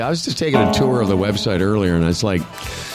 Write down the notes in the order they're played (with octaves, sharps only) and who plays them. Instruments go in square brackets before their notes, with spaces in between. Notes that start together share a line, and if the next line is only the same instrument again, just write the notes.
[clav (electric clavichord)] G#3 A3 C#4 F#5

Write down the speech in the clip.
I was just taking a tour of the website earlier, and it's like,